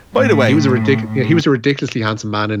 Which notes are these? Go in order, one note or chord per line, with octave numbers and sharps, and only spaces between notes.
A2
A2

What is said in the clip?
By the way, He was a ridic- yeah, He was a ridiculously handsome man in